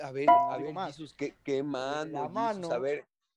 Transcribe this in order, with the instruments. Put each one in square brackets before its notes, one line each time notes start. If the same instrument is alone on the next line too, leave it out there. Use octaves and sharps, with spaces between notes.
[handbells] E5 F5 B5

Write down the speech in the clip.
A ver, o sea, no a ver, más. Jesus, qué, qué mano, La Jesus, mano. a ver,